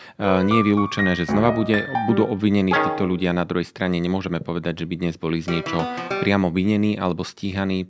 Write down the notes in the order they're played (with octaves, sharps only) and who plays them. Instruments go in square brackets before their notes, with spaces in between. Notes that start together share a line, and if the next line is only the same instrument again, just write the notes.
[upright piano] B4
D6
C#6
A#6
D2
D#5
A6
G5
G3
[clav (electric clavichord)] D#3 C#4 G#4
[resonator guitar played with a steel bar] G3
E3
B3
F3
G3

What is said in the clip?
Nie je vylúčené, že znova bude, budú obvinení títo ľudia. Na druhej strane nemôžeme povedať, že by dnes boli z niečo priamo vinení alebo stíhaní.